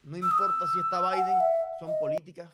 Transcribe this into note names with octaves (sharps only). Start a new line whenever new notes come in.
E6
D#6
E6
G#5
F#5
E5
D#5